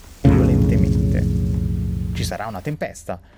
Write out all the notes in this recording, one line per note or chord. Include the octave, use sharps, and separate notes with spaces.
B1 F2 A2 C#3